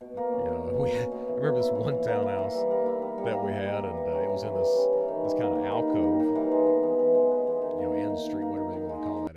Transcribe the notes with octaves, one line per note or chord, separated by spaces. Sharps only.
B2
A#3
C#4
B2
B2
A#3
C#4
B2
E3
A#3
E4
E3
E3
A#3
E4
E3
G3
A#3
E4
G3
G3
A#3
E4
G3
E3
G3
C#4
E3
E3
G3
C#4
E3
D#3
G3
A#3
D#3
D#3
G3
A#3
D#3
E3
G#3
B3
E3
E3
G#3
B3
E3
D#3
A#3
D#4
D#3
D#3
A#3
D#4
D#3
G#3
D#4